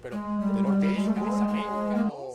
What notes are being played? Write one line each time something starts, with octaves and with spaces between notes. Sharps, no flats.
G#3
G3
G3
G#3
A3
G#3
G#3
A#3